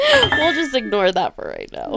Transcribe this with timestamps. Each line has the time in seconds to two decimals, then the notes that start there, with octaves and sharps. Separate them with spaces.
0.13 G#6
0.23 G7
0.32 A6
0.42 C#7